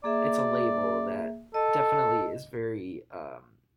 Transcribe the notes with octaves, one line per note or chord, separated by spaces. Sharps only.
A#3 G#4 D5 E5
A4 D#5